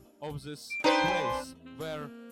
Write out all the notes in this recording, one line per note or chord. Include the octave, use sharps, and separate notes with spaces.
D7
D4 D#4 B4 C5 G5
G#5
C6